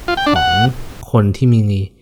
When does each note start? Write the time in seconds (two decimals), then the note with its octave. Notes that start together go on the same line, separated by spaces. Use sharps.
0.08 F4
0.17 G5
0.26 D4
0.36 F#5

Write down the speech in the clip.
ของคนที่มี